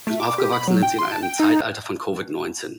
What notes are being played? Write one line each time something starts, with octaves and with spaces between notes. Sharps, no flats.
A3
D6
G4
B5
F#3
G5
C6
A5
G5
D#4